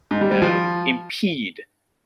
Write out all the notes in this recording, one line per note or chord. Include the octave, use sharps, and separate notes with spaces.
G#2
G3
G3
F3